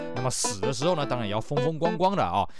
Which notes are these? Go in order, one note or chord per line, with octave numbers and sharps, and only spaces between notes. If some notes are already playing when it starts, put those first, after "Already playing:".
Already playing: E3 B3 D4
G4
B3 B4
A3 A4
G4
A3 E4
B3 B4
A3 A4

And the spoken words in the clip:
那么死的时候呢，当然也要风风光光的啊。